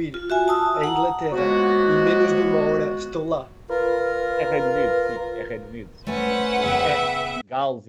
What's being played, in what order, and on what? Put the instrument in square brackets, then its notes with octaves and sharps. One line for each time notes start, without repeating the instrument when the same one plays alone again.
[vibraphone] F4
F#4 E5 G#5
A5 D#6 E6
F#5 A#5
[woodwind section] C#2 F3 G#3 A#3 B3 F#4
[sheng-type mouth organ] F4 A#4 [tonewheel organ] B4
[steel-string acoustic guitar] A3 G#5 [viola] C#4 C5 [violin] B4 F#5
[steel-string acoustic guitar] C#3 B3 G5 [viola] E5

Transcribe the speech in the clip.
ir à Inglaterra, em menos de uma hora estou lá. É Reino Unido, sim, é Reino Unido. Portanto, é. Uh, Gales,